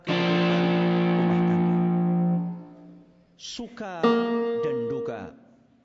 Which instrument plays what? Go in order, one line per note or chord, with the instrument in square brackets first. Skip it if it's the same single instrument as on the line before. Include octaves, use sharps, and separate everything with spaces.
[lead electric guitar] F3 D4
[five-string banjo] A#3